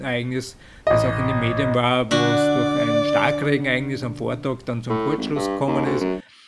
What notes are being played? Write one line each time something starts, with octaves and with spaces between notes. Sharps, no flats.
A1 D#5
D3 F#4 D5
A2
G#1
G2
D#2
D2
F#2